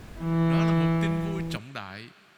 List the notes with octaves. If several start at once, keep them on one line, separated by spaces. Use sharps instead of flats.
E3